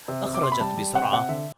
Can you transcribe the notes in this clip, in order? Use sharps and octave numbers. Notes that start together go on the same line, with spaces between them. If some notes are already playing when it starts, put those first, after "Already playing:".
C3
C3
D6
C3 C6
B5
G3 A5
G3
C3 F#5
G5
C3 F#5
D3 E5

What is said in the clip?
أخرجت بسرعة